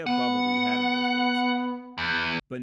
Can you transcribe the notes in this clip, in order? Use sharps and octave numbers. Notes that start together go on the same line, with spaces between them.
B3 F#5
E2